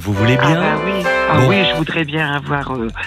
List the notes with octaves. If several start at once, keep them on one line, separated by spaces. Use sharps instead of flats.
B2 G3 B3 B4 D5
B2 A3 C4 B4 D5
C3 G3 C4 A4 C5
B2 B3 B4 D5